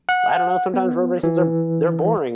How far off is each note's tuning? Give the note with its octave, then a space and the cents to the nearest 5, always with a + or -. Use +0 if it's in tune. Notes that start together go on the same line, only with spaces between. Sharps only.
F#5 -20
B3 +5
E3 +0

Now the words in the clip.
I don't know, sometimes road races are they're boring.